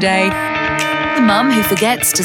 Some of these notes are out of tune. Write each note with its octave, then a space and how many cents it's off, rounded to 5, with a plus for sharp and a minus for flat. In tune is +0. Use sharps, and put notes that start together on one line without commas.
D#4 -5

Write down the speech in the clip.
day. The mum who forgets to